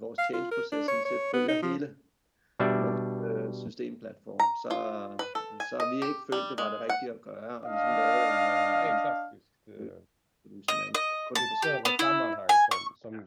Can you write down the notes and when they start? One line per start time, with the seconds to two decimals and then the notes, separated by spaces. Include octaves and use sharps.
0.18 F5
0.33 F4
0.51 A#4
0.72 D4
0.88 C#5
1.05 C#5
1.34 B3
1.48 D#4
1.62 F3
2.59 B2 G3 D4 D5 E5
4.40 A#5
4.71 F4
5.19 B4
5.35 A4
5.60 G#5
5.80 D#5
6.02 G4
6.32 G3
6.58 G#3
6.89 F#5
7.66 D4 D#5 F5
10.68 D#5
10.95 D#5
11.35 A5
11.62 G4
11.85 B3
11.99 E4
12.49 G#5
12.71 C#6